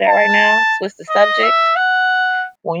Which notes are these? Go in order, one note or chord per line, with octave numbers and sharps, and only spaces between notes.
A5
D#5
E5
F#5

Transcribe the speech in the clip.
that right now. Switch the subject. When